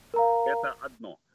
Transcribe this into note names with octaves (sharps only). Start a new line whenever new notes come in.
A#4 F5 A#5